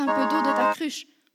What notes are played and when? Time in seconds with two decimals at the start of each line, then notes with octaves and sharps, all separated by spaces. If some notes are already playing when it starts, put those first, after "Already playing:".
0.07 G#3 D#4 C#5
0.21 C#5
0.34 C#5
0.47 C#5
0.59 C5